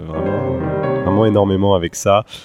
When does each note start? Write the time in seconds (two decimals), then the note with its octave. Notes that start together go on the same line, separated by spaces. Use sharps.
0.14 D#3 G3 C#5
0.26 C5
0.37 C3
0.60 D#3 G3
0.83 C3 C#5